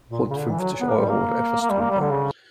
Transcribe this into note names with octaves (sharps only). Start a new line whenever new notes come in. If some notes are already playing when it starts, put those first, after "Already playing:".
A#2
C#3
D3
E3
F#3
B3
A#3
G3
A#3
A#3
G3
A#3
G3
D3
C#3